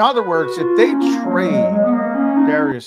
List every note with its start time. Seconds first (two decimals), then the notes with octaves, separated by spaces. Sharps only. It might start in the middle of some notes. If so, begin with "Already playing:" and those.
0.11 B4
0.34 F#4
0.56 F4
0.80 D#4
0.85 C#4
1.01 A#3
1.24 F#3
1.47 G#3
1.61 F#3
1.70 G#3
1.84 B3
1.92 A#3
2.14 C#4
2.36 D#4